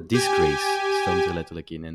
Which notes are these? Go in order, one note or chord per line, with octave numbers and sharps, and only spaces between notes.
G4 G#5